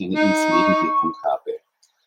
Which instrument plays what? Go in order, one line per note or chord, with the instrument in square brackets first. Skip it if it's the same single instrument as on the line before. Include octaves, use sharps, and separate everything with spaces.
[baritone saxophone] D#4
[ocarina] C#6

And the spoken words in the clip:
eine Impfnebenwirkung habe.